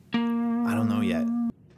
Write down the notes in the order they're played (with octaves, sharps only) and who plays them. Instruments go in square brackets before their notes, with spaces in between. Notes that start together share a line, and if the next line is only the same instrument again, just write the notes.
[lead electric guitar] A#3